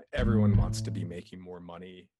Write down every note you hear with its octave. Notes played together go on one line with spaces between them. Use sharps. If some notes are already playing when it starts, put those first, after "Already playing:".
G#2
A2